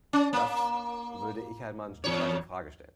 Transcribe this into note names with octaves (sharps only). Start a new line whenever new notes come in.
C#4
A#3
E2 C#5